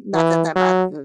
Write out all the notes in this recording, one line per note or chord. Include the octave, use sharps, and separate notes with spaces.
E3
F#3